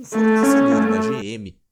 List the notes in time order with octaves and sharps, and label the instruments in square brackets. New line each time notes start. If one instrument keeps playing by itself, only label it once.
[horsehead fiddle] A3
C#4
A3